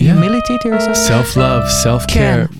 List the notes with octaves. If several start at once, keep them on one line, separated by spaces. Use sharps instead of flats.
D#5
A3 A#4 E5
C2 D5 E5 E6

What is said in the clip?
humility to yourself? Self-love, כן, self-care.